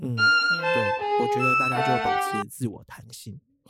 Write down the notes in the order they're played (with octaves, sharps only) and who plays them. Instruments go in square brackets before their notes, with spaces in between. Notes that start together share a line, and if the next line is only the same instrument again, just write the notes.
[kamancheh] F6
C5 A5
G#4
E6
A3 F#5
G4